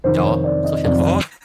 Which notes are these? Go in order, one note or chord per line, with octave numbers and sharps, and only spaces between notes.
F2 C3 D#3 C5
C#5
D5
D#5
F2 C3 D#3 D5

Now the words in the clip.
Ja, så känns det. Ja,